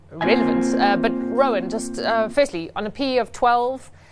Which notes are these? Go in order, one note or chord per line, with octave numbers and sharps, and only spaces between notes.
A#3 C4 F4 D#5 E5 G#5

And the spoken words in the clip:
relevant. Uh, but Rowan, just uh, firstly, on a P of 12